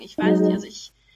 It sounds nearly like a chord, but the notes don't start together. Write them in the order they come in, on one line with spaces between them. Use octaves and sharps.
D#4 F#3 G#3